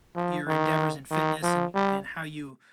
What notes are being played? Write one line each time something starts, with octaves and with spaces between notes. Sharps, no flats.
F3
D#3
D#3
F3
G3